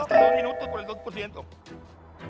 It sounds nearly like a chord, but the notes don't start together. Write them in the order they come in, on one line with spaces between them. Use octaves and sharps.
D#5 E5 G5 B4